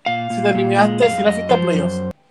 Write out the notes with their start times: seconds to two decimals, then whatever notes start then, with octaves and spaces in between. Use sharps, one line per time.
0.06 A#2 F5
0.30 A#2
0.55 A#2
0.78 G#3
1.02 F#2 F5
1.26 F#2 D#5
1.49 F3 C5
1.74 F#2